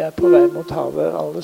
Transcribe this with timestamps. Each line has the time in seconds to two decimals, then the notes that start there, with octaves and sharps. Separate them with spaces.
0.21 F4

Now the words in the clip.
er på vei mot havet alle